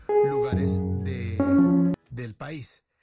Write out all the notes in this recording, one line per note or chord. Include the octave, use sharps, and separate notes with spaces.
G#4
F#2
C#4
F3